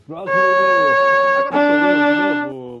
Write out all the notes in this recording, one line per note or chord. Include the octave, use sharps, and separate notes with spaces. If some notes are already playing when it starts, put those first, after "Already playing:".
C#5
D4